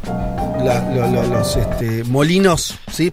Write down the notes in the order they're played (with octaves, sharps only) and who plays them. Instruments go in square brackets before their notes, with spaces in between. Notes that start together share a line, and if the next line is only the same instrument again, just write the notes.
[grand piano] C#2 B2 F#3 F5
C#2 B2 F#3 G5
D#5
C#2 B2 F#3 F#5
C#2 B2 F#3 G5
C#5
E2 C3 F3 D5
E5
F3 D#5